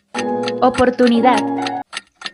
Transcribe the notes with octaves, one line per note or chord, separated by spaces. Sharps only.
A#2 G#3 B3 G#5
A#2 A#3 C#4 G#5
A#5
G#5
G#5
F#5
G#5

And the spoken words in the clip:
Oportunidad.